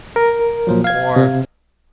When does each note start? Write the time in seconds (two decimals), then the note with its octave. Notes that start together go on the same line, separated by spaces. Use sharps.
0.16 A#4
0.67 A#2 F3 F#3
0.84 F5 G#6
1.16 C3